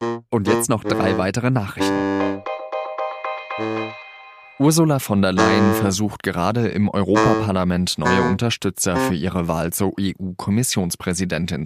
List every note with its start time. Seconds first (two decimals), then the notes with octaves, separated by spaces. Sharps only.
0.02 A#2
0.46 A#2
0.84 G#2
0.91 A2
1.80 G2
3.59 A2
5.37 A2
7.15 A2
8.05 B2
8.94 C3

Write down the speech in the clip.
Und jetzt noch drei weitere Nachrichten. Ursula von der Leyen versucht gerade im Europaparlament neue Unterstützer für ihre Wahl zur EU-Kommissionspräsidentin